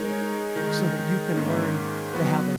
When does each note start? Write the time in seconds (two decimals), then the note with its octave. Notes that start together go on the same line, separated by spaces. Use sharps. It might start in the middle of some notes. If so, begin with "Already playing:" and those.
Already playing: G#3 D#4 A#4 C#5
0.56 D#3 G#3 D#4
1.34 G#2 D#3 A#3 C#4
2.13 F#3 B3 F#4 B4